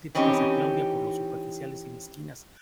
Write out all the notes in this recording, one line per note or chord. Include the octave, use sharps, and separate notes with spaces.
E3 C4 C#4 D#4 G4